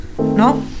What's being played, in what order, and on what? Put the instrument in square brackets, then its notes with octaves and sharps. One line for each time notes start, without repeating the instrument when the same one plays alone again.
[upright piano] D#3 A3 C4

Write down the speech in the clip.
¿No?